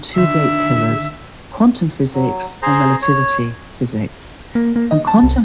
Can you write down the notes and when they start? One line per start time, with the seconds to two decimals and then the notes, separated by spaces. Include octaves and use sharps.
0.16 D3 D#3 E5
2.14 F#3
2.62 G#4 C5 A#5
3.02 C#5
4.55 A#3
4.76 A#3
4.91 D#5
5.07 A5
5.23 C2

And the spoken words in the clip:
two great pillars quantum physics and relativity physics. And quantum